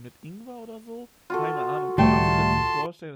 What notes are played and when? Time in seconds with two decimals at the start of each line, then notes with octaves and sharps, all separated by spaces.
1.30 F4 F#4 A4
1.98 C#2 A2 D#3 G3 A3 G5 A5 C6